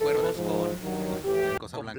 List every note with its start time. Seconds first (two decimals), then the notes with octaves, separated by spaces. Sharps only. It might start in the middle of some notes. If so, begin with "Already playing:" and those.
Already playing: G#2 E3 A4
0.36 G#2 F3
0.81 G2 D#3 F#3
1.25 A2 E3 G4